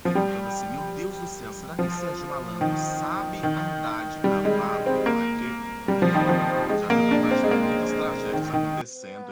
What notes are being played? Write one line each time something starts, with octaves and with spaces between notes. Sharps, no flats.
F3
G3
F3
D#3
D#3
G3
G#3
C4
A#3
G3
F3
D#3
F3
G#3
A#3
D4
C4
G#3
A#3
D#3
D#3